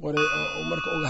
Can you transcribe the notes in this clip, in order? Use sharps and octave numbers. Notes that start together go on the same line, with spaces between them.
C#6 D#6 F#6 D#7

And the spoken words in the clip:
qoray oo marka uga